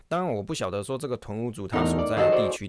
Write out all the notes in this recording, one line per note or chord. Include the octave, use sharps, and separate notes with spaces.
E2 A3 D#4 A#4 F#5
D5
D#3 F#3 G#4 A4 D#5
F#4 C5 D5